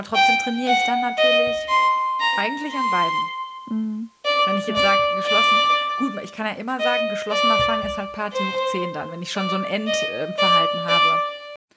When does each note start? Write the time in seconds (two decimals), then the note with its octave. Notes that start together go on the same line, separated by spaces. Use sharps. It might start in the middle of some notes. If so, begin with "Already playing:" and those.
0.15 G5
0.67 F#5
1.18 D#5
1.68 C6
2.20 A#5
2.71 C6
4.25 D5
4.76 D5
5.26 D5
6.80 D#5
7.32 D5
8.33 C5
9.36 D5
9.87 D#5
10.38 D5
10.89 D5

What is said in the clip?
trotzdem trainiere ich dann natürlich eigentlich an beiden. Mhm. Wenn ich jetzt ja. sage, geschlossen, gut, ich kann ja immer sagen, geschlossener Fang ist halt Party hoch 10 dann, wenn ich schon so ein Endverhalten äh, habe.